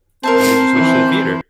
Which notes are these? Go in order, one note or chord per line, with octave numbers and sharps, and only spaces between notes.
C4 A#4 C5 E5 A5
E3